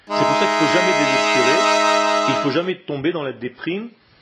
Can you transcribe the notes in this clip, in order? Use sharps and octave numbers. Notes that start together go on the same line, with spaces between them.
G#3 D#4 E5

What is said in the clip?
C'est pour ça qu'il ne faut jamais désespérer, et il ne faut jamais tomber dans la déprime,